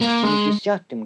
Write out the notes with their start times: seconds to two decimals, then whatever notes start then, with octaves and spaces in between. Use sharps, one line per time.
0.01 A#3
0.23 G#3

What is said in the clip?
к 70-м